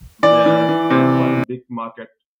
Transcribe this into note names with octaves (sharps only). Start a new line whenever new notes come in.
E3 D5
E3
E3
C3